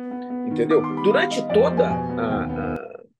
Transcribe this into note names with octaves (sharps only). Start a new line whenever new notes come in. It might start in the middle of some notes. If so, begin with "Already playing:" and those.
Already playing: B3
B3
B3
D#3
B3 D6
C6
G3
B5
G3 F5
G3 D#5
F2 D5
C5
G3
G#5
B2 G#5
B3
D#2 G5
B3